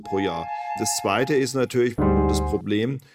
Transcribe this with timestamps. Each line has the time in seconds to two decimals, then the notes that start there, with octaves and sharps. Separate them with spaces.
0.04 F5 G#5 A5
1.98 D2 G#2 G3 C5 F#5 G#5